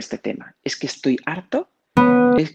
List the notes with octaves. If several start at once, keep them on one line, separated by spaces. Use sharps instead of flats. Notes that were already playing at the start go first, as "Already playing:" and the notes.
B3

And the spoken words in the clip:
este tema, es que estoy harto, es